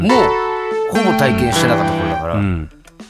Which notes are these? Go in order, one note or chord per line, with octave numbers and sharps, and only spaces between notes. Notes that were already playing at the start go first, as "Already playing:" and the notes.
F#4 A4 A#5 B5
A3 G5
G2 E3